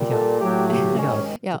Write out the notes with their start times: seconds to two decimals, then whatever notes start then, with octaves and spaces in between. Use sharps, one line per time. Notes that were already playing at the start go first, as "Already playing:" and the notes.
Already playing: A#2 G3
0.08 A4
0.38 A2 F#3 A3 G4
0.68 G4
0.97 G#2 D#3 G#3 C#4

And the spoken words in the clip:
Jā. Jā, jā